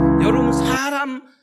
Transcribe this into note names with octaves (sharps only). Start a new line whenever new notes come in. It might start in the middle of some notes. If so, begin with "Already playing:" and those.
Already playing: C#2 C#3 E3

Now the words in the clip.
여러분 사람